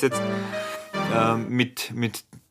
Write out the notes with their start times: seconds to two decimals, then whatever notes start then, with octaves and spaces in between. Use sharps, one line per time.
0.11 A2 G3 D5
0.52 D#5
0.93 F2 D#3 G3 D5